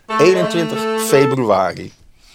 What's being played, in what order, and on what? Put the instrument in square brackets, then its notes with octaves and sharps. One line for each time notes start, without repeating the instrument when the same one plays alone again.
[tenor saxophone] A3 [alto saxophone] A4
[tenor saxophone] F#3
G#3
A3
[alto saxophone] A4
A4